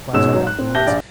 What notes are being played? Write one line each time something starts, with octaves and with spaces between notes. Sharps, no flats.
G#1 B2 G#3 C#4 E6 E7
F#3
F#6
C4
G4 E5 A5 G6 A#6 G7
A#1 D5 F5